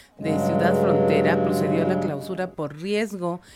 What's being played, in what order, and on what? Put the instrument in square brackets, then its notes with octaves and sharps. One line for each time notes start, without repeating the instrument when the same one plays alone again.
[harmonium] G2 C#3 F#3 G#3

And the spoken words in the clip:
de Ciudad Frontera procedió a la clausura por riesgo